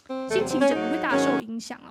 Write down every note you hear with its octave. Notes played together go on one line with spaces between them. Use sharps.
C4
E2 C3 F#3 A3
C4
C4
C#4
G#2 F#3 D#4
G#2 D#3 F#3 C#4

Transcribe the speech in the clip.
心情整个会大受影响啊。